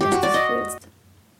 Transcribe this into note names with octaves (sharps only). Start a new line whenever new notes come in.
G4
F#4
D5
D#5